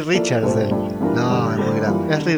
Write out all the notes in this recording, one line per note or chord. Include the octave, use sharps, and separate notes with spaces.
F3 A#3 E4 A4 D5
C2 A#2 A3 C4 G4
G2 F3 A3
E3 G3 D4 F4 A#4
G2 D3 G3
D3 G3 D4 G4 C5
E3 G3 A#3 F4
D3